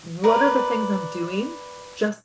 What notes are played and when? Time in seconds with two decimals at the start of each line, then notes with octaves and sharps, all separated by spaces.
0.24 A#4 B4 D5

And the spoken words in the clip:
what are the things I'm doing just